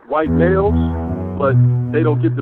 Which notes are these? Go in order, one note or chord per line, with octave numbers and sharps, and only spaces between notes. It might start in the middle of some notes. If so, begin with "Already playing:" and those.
E2
E2
F#2
B2
B2